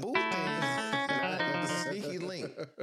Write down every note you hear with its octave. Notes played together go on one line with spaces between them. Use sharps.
A3 E4
F#3
A3
C#4
A3
C#4
C#4
F#3
F3 D#4
F3
F3